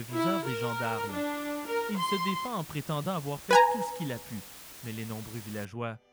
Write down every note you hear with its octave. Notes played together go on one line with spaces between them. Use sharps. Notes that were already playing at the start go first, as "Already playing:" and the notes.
E4
A#4
D4
A#4
C6
B4 G#5 A#5